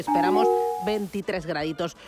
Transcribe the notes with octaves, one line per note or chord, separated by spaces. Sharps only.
D4 G#5 A#5
F#4
F#5 G#5
A#4